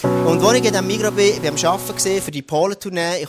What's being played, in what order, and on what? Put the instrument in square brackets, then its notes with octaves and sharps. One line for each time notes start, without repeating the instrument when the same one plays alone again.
[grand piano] B2 F#3 C#4